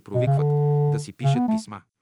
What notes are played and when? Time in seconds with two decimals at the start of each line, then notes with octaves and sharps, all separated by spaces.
0.14 B2
0.26 C#3
0.38 D3
1.23 C#3
1.35 B3
1.48 A3